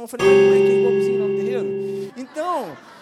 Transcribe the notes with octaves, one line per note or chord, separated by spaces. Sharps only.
C#2 F#3 C#4 G4 C#5 D#6